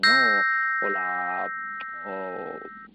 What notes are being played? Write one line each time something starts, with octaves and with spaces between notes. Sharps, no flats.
E6 G6 A#6 C7